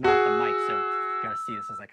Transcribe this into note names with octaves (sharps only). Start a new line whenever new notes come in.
F#4 G#4 E6